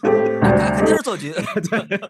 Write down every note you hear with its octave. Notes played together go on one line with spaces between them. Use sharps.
A2 A3 C4 G4
D2 C3 G3 D4 F#4
A3 D#4 G4